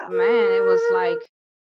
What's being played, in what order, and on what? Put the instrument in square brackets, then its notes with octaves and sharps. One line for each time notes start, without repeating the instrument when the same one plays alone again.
[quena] A#4